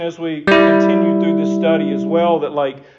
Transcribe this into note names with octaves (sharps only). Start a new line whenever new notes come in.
G3 E4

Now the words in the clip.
as we continue through this study as well, that like